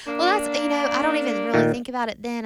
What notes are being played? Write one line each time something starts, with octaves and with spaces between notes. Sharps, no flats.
A#3 D4
A#2 D#3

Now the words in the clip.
Well, that's you know I don't even really think about it then.